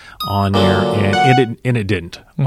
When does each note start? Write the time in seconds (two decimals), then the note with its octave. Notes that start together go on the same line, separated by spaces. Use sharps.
0.21 D#6
0.54 A#2 D3 F#3
1.13 F#5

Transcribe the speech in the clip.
on there, and it, and it didn't mm-hmm.